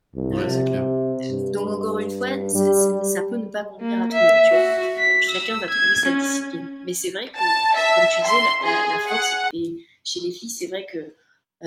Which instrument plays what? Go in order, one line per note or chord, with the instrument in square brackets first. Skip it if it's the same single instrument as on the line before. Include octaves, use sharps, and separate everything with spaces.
[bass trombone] C2
C3
G2
G3
[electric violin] A#3
E5
F#4
B6
E6
G#6
C#4
[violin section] A5
E5
C6
G#4
F#5